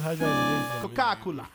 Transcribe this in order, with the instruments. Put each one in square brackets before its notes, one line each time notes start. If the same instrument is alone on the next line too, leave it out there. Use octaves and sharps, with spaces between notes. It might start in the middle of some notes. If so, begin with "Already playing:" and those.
[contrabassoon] D1 [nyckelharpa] D5 G#5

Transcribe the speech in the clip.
child drugs are different from Coca-Cola.